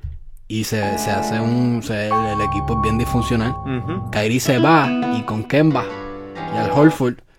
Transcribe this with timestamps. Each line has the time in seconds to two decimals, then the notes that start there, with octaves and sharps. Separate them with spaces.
0.83 C#2 D3 A3 G#5
2.11 G#1 C#2 C#3 G5 C#6
3.73 G1 F#2 A#2
4.45 E5
4.58 E4
4.84 B3
5.02 B3
5.70 G2 F4 F#4 B5
5.89 A4 C#5 D5 B5
6.35 E2 G#3 C#4 F4 G4 A#5
6.57 B2 D3 E3
6.75 B3 C#4 D4 E4 G#4